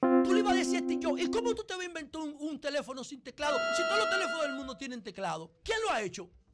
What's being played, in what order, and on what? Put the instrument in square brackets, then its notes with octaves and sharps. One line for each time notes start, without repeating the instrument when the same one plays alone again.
[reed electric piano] C4 F4
[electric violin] E5 F6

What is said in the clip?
tú le ibas a decir este yo, ¿y cómo tú te vas a inventar un, teléfono sin teclado? Si todos los teléfonos del mundo tienen teclado, ¿quién lo ha hecho?